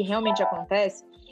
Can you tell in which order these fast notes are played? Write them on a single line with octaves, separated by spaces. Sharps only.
B5 E5 A5 G5 F#5